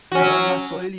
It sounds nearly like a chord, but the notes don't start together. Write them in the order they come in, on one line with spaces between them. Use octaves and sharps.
F#4 C#4 F#3